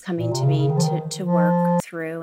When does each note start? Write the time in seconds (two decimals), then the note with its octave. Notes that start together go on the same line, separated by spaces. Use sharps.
0.18 A#2
0.31 C3
0.42 C#3
0.56 C#3
0.69 D#3
0.77 F3
0.82 D#3
1.21 F3